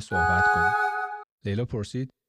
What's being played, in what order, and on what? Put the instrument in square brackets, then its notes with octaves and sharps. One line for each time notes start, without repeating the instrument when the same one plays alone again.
[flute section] G#4 F#5 G#5 F#6